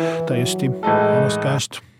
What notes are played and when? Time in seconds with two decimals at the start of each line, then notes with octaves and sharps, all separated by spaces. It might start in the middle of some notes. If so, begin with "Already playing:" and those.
Already playing: E3
0.31 F#3
0.83 A2 E3 G#3 A3 D#4 A4